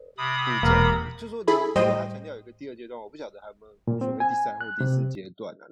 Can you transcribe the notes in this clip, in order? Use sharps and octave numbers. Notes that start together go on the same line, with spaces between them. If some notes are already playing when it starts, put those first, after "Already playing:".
C3 B5 D#6
E1 A#3
E4 G#4 A4 B5
A2 G3 C5 D#5 G5 D#7
A#2
C4
G#5
F#6
C3